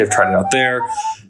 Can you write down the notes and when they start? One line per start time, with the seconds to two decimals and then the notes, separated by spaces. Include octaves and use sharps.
0.10 F#5
0.44 G5
0.80 A#5
0.88 A5
0.96 G#5
1.03 A5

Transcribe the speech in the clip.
I've tried it out there.